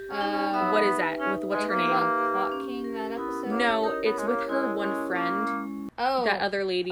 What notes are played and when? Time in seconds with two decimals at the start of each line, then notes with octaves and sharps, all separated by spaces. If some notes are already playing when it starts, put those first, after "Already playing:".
Already playing: G4
0.10 C#4
0.21 D#4
0.32 C#4
0.53 B3 E5
0.87 B4
1.20 C#4 D#4
1.52 G#3 B4
1.69 A#3
1.85 G4
2.18 G4
2.52 C#4
2.84 A#4
3.17 B3 E4
3.50 A#3 C#5
3.83 D#4 A#4
4.05 B3
4.16 G#3 C#5
4.27 A#3
4.49 G#3 E4
4.82 G#3 C#4
5.15 A#3 C#4
5.48 G#3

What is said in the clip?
oh. What is that? With what's her name? Clock King that episode? No, it's with her one friend. Oh, that other lady.